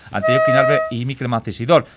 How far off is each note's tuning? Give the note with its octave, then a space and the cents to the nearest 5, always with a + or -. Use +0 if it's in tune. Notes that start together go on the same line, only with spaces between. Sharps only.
D#5 +40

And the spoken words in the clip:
ante y Miquel Mancisidor.